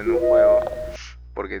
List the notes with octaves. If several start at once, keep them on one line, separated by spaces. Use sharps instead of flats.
F4
B4
D#5